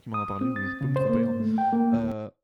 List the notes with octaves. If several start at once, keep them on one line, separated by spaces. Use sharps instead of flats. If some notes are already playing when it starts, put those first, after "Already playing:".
D#6
C4
A6
C#3
C5
A#3
G#2
A3
G5
A#3
D2